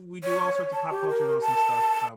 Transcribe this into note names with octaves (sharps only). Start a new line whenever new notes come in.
C#5
A5
G4
A#4
A5